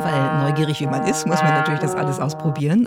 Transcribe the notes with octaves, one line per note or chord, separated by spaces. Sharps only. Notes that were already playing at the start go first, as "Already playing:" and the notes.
Already playing: D#3
D#3
D#3
F#3
D#3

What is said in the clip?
weil neugierig wie man ist, muss man natürlich das alles ausprobieren.